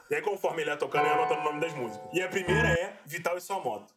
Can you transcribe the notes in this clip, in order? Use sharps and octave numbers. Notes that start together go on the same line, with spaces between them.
A4 B4 C5 F#5
D#2 A3 E4 G#6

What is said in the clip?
E aí, conforme ele ia tocando, eu ia anotando o nome das músicas. E a primeira é Vital e sua moto.